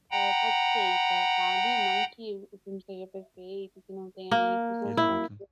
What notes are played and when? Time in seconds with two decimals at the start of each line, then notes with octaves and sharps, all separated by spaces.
0.11 F#5 G5 A#5 B5
4.31 A#3
4.97 E4